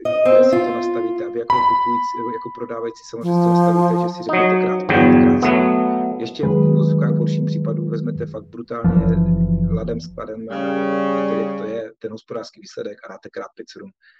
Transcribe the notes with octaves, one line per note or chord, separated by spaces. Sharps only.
D#5
C4
F4
B5
F3
F#3 D#4
G1 E2 F#3 G5
F#3 A3 B3
D#3 F#3 G#3 G#4 B4
F#1 E3 F3
C#3 G3